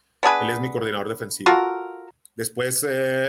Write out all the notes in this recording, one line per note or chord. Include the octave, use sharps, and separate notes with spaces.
B3 D4 G#4 B4
F4 F#4 A4 A#4